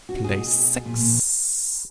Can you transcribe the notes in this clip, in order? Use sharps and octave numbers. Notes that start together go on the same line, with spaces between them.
F#4
B2 G#4
A#2 F3